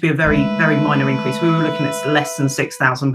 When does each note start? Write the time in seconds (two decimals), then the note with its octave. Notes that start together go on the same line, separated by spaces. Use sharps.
0.24 D#3 G#3 A3 B4 E5